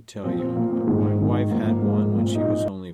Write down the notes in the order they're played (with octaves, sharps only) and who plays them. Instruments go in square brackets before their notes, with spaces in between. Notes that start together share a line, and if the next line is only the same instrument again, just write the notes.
[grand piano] A#2 F3 C4
C4
A#2 F3 A#3
C4
A#3
G#2 D#3 G#3
G#2 D#3
G#2 F3 A#3
A#3
G#2 F3 G#3
F3 A#3
A#2
C4
D#4
A#2 F3 D#4